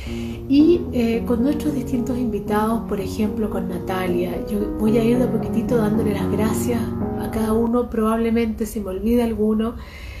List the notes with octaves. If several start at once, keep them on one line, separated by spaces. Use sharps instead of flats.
A#2
A#2
E2
E2
F#3
A#3
C#3
G#3
G#3
D#2
F#3
F#2
A#3
A#3
A#2
B1
B3
D#4
C#3
F#3
G#2
D#3
F#2
F#2
A#2
A#2
C#2
G#3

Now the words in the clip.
Y eh, con nuestros distintos invitados, por ejemplo con Natalia, yo voy a ir de a poquitito dándole las gracias a cada uno, probablemente se me olvide alguno,